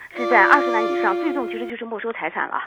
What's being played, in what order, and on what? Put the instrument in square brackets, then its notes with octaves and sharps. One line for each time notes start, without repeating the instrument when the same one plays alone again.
[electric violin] F4 [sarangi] D5